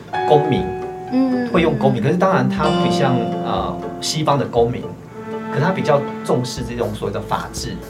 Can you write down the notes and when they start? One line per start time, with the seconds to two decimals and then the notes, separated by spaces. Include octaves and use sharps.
0.13 F#4 G#5 G#6
2.37 G3
2.64 F2 F3 D5 C6
5.14 A3 A4